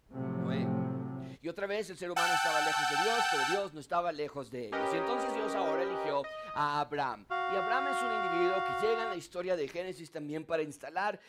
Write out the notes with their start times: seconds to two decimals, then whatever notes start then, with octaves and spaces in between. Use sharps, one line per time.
0.14 A2 C3 F3 F#3 A3
2.16 F#5 G5 A5 E6 F#6 G6
4.72 C#4 G4 A#4 B4 D#5
6.24 D#5
7.31 F#4 F5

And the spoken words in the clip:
Noé. Y otra vez el ser humano estaba lejos de Dios, pero Dios no estaba lejos de ellos. Y entonces Dios ahora eligió a Abraham. Y Abraham es un individuo que llega en la historia de Génesis también para instalar